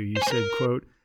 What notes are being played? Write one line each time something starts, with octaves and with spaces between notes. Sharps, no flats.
C5
G#5
C5
A#4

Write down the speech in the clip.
You said, quote,